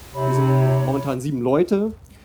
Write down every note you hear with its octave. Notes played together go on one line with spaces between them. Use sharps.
C3 D#4 C#5 B5